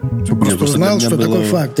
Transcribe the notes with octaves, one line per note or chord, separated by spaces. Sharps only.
C3
A#2
F#2
A3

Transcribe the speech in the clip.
Просто просто узнал, что такой факт.